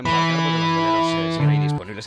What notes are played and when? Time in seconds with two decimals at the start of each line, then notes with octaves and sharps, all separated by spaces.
0.05 E3 B5
1.40 D3